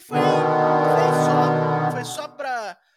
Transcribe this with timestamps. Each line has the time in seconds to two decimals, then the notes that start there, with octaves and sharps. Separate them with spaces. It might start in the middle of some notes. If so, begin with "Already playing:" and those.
0.11 B2 D3 D#3 B3